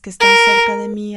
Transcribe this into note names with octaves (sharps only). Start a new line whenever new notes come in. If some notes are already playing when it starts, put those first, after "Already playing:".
A#4